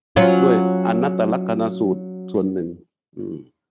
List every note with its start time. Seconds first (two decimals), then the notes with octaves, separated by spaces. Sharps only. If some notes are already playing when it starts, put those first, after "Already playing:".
0.16 F#3 C#4 F4